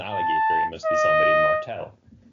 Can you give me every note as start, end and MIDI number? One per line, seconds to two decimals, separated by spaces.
0.10 0.66 81
0.85 1.64 75